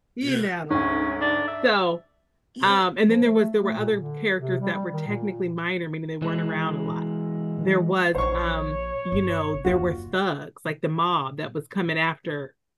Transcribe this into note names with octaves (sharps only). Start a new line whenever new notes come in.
D2 G#2 C#4
D4
E5
F3
A3
A3
A#2
D3
C3
G3
G3
D#3
A#2
E3 G#3
A#1 C5 C#5 C#6
G1
F#1 D#2 F4 F#4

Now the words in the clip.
you Yeah. know. So, Yeah. um, and then there was there were other characters that were technically minor, meaning they weren't around a lot. There was, um, you know, there were thugs like the mob that was coming after